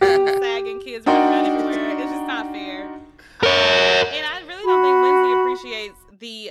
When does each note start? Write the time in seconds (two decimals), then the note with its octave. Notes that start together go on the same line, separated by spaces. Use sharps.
0.01 G4
1.06 D4 D#4 F#4 A#4 G5 C6
3.43 A#4 C#5
4.64 F#4 B5